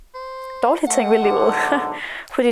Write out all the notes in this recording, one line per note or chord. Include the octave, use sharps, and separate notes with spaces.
C5
A3 F#5
B1 G#2 D3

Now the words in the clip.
dårlige ting ved livet. Fordi